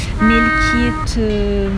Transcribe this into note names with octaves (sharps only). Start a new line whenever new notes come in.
D#4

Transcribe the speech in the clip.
melkites, euh,